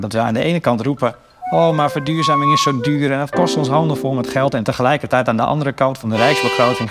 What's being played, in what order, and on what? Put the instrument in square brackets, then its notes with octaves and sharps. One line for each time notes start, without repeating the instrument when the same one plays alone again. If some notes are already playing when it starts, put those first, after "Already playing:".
[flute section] F#5
C5
C#6
B4
[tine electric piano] A#3 C4 E4 G4 C5 D5
[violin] G4 B4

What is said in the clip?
Dat we aan de ene kant roepen... oh, maar verduurzaming is zo duur en het kost ons handen vol met geld. En tegelijkertijd aan de andere kant van de rijksbegroting...